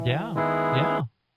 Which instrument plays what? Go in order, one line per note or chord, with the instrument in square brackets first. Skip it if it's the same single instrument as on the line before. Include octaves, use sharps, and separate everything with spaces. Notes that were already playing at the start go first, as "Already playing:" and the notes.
Already playing: [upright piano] E3
[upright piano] D#3 [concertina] G#3 B3 E4 G#4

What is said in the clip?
Yeah. Yeah.